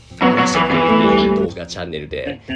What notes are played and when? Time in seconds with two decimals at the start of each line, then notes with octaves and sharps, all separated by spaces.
0.22 F#3 B3
0.38 F#3
0.55 E3
0.71 E3 B3
0.88 A3
1.04 G3